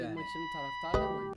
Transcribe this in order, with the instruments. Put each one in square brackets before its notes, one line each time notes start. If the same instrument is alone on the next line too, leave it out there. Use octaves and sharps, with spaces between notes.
[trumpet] B5
[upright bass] D#3 A3 [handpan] G4 [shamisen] B4 D#5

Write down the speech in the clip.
yani maçını taraftarla mı oynuyor?